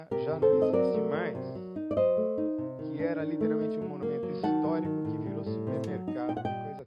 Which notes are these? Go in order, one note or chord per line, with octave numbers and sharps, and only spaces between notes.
C3 G4 A#4
D#3
A4 C5
C4
D#5
F#3 A#4 D5
A3
F#3
C3
F#3
D#4
D5
F#3 C5 D#5
A3
D#4
C3
D#3
D4
D#3
A3
D#4
F#3
A#3
F#3
D#3 F#5 A5
F#3
D#3
A2
G3
A2
C3
F#3
D#4
A#2 G5
F#5
G3 D#5 G5